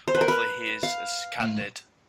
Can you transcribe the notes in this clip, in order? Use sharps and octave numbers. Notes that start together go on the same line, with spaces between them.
C5
B4
A#4
B4
F5